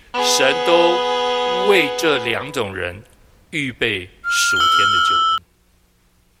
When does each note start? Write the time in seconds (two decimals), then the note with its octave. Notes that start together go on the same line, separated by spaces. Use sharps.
0.13 B3 G#4
4.25 F6
4.56 E6 G7